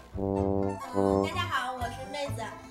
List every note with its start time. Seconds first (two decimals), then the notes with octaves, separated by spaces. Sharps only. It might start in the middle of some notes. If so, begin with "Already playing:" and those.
0.16 G2
0.95 G2